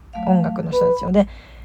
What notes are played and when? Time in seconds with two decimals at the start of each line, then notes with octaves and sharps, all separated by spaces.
0.13 F#3 A3 F5
0.73 B4 B5